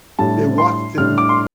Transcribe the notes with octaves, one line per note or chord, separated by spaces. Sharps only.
A2 G3 D4 A5
C6
A2 G3 D4 F6
D6
C6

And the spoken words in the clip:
they watched him